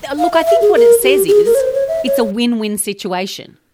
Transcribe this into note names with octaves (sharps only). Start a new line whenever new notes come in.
F5
E5
E5
G#4
A#4
G4
G4
G#4
A#4
C#5
C5
C#5
E5
C#5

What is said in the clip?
Look, I think what it says is it's a win win situation.